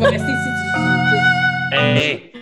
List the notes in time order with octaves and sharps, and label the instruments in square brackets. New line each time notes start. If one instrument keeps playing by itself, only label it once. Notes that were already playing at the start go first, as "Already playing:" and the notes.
Already playing: [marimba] F#2 D3 F3 A3
[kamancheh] F#5
[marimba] C3 F3 A#3 D#4
B2 G3 B3